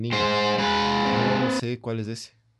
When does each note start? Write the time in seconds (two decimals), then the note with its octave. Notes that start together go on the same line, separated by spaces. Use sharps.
0.12 G#3 C5
0.58 G#3 B4
1.05 C4